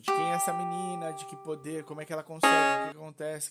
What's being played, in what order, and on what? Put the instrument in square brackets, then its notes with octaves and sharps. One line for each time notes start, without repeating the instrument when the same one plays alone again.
[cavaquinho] G4
[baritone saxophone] C#4 [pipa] G#4 [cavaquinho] D#5